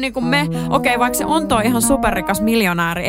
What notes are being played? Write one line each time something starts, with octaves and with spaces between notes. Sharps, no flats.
E3
B3
D#4
G3
A#2
A#3
D#4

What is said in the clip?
niin kuin me, okei vaikka se on toi ihan superrikas miljonääri